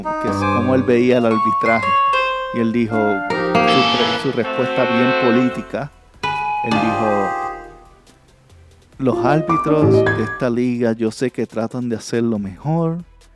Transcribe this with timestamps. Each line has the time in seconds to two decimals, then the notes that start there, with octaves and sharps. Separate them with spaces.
0.04 D#4
0.27 G2
0.41 C5 G#5 D6
0.60 C#5
1.11 F5
1.31 C#6
1.66 C6
1.83 C#5
2.13 C5
2.89 D4 F5
3.30 F3 D#4 G4 A#4
3.55 A#3
3.69 C#4 A4
3.96 E4 B4
4.43 A3 C4 F#4
6.23 B4 G#5
6.71 D#3 D4 F4 G4 G#4 C5
9.12 F4
9.25 D#5
9.49 D6
9.67 D4
9.82 A1
9.94 D#5
10.06 G#6